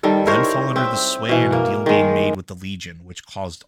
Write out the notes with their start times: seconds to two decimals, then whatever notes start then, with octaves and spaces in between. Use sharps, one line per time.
0.03 D#3 G3 A4
0.26 E4 A#4 C5 C#5
0.76 C4 E5
1.29 B2 E3
1.53 A#3
1.86 D#3 G#3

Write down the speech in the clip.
then fall under the sway and a deal being made with the Legion, which caused